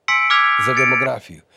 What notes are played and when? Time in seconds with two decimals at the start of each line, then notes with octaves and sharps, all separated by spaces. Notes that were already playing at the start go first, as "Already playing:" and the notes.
0.08 G#5 C6 E6 B6 C#7 D7
0.30 D6 E6 F6 G#6 B6 F7
0.77 A6 C#7 D7